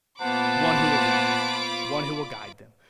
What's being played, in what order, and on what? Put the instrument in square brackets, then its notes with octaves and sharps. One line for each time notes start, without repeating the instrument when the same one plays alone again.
[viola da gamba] A#2 B3 C5 [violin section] F4 B5 D6 [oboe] F#5 [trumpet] A5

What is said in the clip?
one who will lead them, one who will guide them,